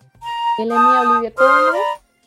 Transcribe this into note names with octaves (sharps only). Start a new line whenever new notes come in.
A#5
A5 D#6 G6
C5 C6 D#6 F6
D5 A#5 B5